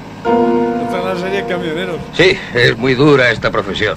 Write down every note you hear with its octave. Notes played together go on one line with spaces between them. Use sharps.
A#3 B3 F4 A#4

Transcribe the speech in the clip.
Esta es la serie Camioneros. Sí, es muy dura esta profesión.